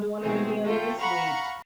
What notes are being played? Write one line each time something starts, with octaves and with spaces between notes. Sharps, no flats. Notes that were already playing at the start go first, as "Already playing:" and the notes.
B2 D#3 G#3 A3 C4 G#4
A3 F4 G5
F5 F#5 A#5 B5 C#6